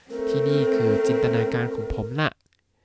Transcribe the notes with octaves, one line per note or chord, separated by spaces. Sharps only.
A3 C4 A#4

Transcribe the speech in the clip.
ที่นี่คือจินตนาการของผมละ